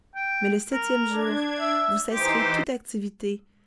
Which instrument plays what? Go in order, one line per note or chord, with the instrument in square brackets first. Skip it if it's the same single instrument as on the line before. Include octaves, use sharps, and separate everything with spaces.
[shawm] G5
A#4
[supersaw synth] D4 G#6
[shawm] E5
[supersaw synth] E3 D#4 C5 [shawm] G4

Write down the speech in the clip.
mais le septième jour, vous cesserez toute activité